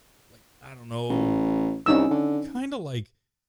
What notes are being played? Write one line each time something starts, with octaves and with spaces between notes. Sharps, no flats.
A1
C2 C#4 D#4 E6
D3